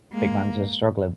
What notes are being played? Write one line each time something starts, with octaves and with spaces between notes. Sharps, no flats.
G#3 A#3